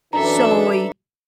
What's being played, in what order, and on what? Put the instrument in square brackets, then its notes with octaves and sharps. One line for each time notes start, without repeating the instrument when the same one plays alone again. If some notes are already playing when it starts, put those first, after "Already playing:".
[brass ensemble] F#2 E3 D4 [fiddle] A4 E5 [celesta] A#5